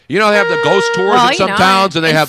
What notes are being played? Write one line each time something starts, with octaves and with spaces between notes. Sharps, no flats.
A#4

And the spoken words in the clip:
You know they have the ghost tours well, in some know, towns, and they have